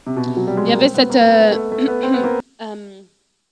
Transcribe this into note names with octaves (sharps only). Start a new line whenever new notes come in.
C3
B2
C3
F#3
G3
G#3
A#3
C4
B3
A#3
A#3
B3
B3
A3
A3
B3
C4
B3
A#3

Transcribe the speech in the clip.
Il y avait cette... euh, euh,